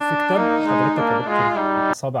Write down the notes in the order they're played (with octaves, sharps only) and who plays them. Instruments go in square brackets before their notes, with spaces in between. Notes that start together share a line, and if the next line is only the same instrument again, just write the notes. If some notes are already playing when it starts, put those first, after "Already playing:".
Already playing: [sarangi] D4
[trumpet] A#3 [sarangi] D#4
[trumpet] G#3
[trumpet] A#3 [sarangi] D4
[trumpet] G#3 [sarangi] F4
[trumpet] G3 [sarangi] D#4